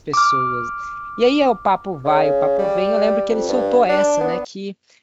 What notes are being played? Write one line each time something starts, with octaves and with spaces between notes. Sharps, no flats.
D6 F6
C#3
G3
F2
G2
D4
B3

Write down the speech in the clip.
pessoas. E aí o papo vai, o papo vem. Eu lembro que ele soltou essa, né? Que